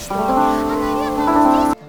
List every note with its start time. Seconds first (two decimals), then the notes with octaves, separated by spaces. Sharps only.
0.10 G3
0.18 A3
0.28 C4
0.37 D4
1.18 D4
1.27 E4
1.36 D4
1.45 C4